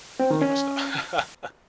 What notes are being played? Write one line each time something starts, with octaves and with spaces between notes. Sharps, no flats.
C4
D#3
C#4